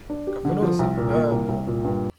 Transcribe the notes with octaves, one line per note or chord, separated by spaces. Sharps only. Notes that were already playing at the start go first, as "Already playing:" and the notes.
D4
G4
D3
F3
C2
A#2
A#3
C2
C2
A#2
G2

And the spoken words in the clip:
V V kafe únoru. lese. Jo, jo. jo.